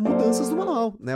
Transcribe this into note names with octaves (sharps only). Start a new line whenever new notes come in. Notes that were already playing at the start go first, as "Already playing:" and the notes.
F#3 A#3 A4 C5 D5